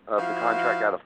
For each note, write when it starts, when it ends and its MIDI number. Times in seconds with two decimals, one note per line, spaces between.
0.17 0.97 53
0.17 0.97 64
0.17 0.97 66
0.17 0.97 77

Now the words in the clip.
of the contract out of